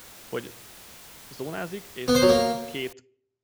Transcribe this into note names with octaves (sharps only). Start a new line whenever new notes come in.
B3
C5
F#3
A#3